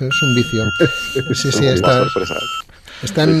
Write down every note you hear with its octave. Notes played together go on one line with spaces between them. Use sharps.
F6 F7
E6 E7
F7
G7